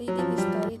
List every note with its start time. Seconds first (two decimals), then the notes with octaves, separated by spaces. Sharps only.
0.08 F#3
0.19 F3
0.38 G3